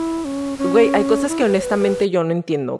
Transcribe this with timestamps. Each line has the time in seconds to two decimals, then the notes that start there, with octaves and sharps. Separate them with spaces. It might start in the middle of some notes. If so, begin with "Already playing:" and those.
Already playing: E4
0.25 C#4
0.58 C#4
1.28 E4
1.45 B4
1.55 C#5
1.63 B4
1.80 B4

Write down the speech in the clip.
güey, hay cosas que honestamente yo no entiendo.